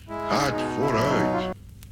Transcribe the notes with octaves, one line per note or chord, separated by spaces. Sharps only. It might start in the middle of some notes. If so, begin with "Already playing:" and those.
G#3 E4
D#4
B2 D#4
E4
F#3
D#4
F4